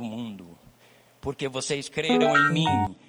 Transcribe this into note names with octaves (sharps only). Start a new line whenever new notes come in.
B3 G#4
E5 G5
E6 F6 G6 A#6
E3
G2 F#5 A#5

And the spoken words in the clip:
mundo. Porque vocês creram em mim,